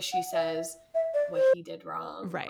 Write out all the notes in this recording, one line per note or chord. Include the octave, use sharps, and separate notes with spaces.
F#5
E5
E5
D5
C5